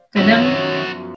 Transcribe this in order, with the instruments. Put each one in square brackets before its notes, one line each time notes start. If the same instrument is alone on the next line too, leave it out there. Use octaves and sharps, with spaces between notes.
[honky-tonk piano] F#2 B2 F3 [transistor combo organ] D#3 C#4 [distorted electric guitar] F#4 E5 [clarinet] C#5